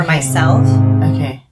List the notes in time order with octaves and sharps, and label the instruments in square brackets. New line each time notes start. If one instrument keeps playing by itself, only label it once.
[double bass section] G#2 C3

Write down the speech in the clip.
Okay. myself Okay.